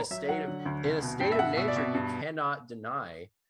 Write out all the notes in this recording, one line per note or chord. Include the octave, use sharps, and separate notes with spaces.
F#3 E5
F#3 F#5
D3
D2
C2
B2
G2 G5
E5
G2 F#5
B2 E5
D5
B2 E5
G2